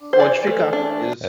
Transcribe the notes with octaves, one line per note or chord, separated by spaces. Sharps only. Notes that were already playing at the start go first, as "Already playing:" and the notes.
Already playing: D4
C5
E3 D5
A3
D4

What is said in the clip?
Onde ficar. Eles é.